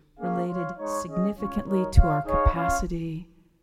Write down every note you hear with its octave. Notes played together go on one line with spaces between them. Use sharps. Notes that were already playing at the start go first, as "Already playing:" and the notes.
A#3 C#4 G#4 F5
F4 C#5 F5
G#3 D#4 C#5
C#4 G#4 D#5
C#4 F4 C#5
D#4 A#4 C#5
F4 C#5 F5
D#4 G#4 C#5 F5
C#4 F4 C#5 F5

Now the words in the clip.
related significantly to our capacity